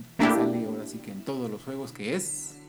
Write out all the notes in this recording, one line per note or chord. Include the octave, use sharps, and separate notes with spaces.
A3 A#3 D4 E4 G4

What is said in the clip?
que sale ahora sí que en todos los juegos, que es...